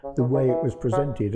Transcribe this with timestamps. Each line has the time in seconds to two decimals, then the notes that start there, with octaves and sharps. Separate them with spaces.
0.04 C#3
0.19 D#3
0.34 D#3
0.49 E3
0.92 F#3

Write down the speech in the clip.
the way it was presented.